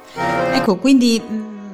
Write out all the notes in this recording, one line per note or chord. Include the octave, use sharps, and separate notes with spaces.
E2 C#3 F3 C4 A#4
C5